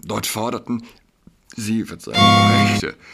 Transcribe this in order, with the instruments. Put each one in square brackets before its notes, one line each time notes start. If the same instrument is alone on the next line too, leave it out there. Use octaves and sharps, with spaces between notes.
[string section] G#2 B2 F3 [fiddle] F5 C#6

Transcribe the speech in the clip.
Dort forderten sie, Verzeihung, Rechte